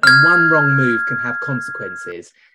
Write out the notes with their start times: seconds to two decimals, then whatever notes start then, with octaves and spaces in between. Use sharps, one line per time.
0.03 F6 G#6